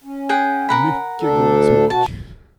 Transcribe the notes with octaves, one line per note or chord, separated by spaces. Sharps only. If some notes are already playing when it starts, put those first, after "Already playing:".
C#4
G#4 F#5 G5
A#4 F#5 B5
D2 D4 A4
B2 F#4 A5